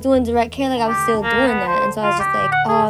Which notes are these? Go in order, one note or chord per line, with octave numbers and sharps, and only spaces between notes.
G4
A#3
B3
C5
F4
G4
F#5
G#4